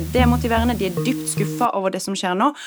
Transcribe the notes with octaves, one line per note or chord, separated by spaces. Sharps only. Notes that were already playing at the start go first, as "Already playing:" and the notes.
Already playing: D#2
D#2
D#2
D#3
D#3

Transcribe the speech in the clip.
er demotiverende, de er dypt skuffa over det som skjer nå.